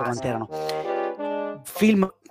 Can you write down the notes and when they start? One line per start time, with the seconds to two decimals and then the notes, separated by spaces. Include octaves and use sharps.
0.16 C3
0.49 D#2 D#3
0.84 G#3 C#4 F4 G4 B4 D5
1.18 G#3 D4